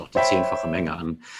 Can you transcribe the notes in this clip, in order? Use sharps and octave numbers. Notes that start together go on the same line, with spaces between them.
C5 C#5 E5 G5 B5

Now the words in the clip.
auch die zehnfache Menge an,